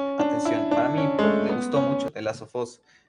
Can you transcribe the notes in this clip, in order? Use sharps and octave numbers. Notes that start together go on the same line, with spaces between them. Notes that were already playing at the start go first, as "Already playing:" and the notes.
Already playing: C#4
D4
E4
D4
C#4
G#3
A3
B3
C#4